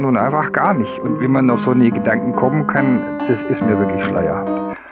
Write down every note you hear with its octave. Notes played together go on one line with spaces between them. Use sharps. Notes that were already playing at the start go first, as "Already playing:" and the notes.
Already playing: C4
G3
C4
D#3
G#3
G2
G#3
D4
D4
G2
G2
D#4